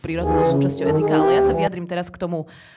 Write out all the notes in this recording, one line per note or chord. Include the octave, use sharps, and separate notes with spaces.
D#2
E3 G#4
C#3
F#2
F#2
D#3 A4
D#3 G#4
C3 G4
D2
E3